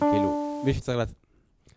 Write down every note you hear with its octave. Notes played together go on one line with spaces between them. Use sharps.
D4